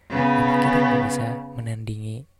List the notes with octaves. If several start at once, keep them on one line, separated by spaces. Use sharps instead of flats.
C#3 B3